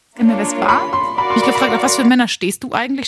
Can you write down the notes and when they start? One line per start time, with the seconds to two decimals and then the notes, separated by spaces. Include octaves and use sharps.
0.19 A#3 D4 F4 A#4 C#5
0.69 B5
0.93 C6
1.18 F#4 A#4 D5 F5 B5
1.30 C6
1.42 B5
1.55 B5
1.67 C6
1.84 C6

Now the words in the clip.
Ich mehr, wer es war. Mich gefragt, auf was für Männer stehst du eigentlich?